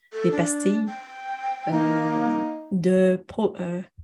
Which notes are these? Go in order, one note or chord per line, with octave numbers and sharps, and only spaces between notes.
A4
D4
G5
A#3 D#4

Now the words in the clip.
des pastilles euh, de pro, euh,